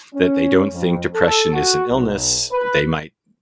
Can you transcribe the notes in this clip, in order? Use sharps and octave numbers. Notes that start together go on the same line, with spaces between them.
C#4
F2
A4
F#4
B1
B4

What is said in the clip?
that they don't think depression is an illness. They might,